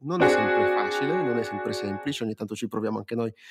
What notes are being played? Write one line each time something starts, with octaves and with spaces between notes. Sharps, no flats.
C4 D4 F#4 G#4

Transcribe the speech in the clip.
Non è sempre facile, non è sempre semplice, ogni tanto ci proviamo anche noi